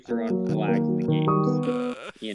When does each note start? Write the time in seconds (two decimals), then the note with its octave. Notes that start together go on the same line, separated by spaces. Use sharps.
0.11 A#3
0.30 F#3
0.49 D#3
0.68 A#3
0.89 F#3
1.08 D#3
1.27 G3 C#6 D#6
1.46 B3
1.67 B3